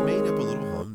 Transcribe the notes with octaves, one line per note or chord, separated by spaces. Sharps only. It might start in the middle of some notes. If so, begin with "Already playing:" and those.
Already playing: D#3 G#3 C4 C#5